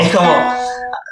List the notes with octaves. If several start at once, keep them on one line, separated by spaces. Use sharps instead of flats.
B3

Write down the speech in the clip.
Es como.